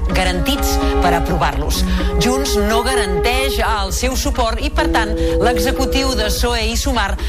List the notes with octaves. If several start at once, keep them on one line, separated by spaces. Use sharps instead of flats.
C#4
G#4 G5
F#3
G#4
C5
A#3
E3
C4
B2
C#5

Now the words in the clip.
garantits per aprovar-los. Junts no garanteix el seu suport i, per tant, l'executiu de PSOE i Sumar